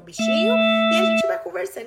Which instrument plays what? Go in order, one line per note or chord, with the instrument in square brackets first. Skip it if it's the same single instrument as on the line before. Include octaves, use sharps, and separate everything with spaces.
[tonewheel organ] A3 [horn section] E5